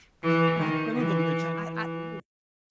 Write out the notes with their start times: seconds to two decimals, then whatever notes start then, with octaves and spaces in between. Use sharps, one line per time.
0.23 E3
0.59 D#3
0.96 E3
1.70 E3